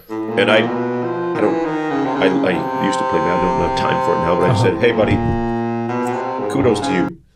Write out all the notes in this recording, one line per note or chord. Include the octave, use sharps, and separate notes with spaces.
A2
A#2
A#2
A#2
B2
F3
D#3
E3
D#3
C#3
C3
C#3
B2
C3
C3
A2
A#2
B2
B2
C3
G#2
G2
G#2
C#3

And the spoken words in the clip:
And I, I don't, I, I used to play bad. I don't have time for it now. But I said, "Hey, buddy, kudos to you.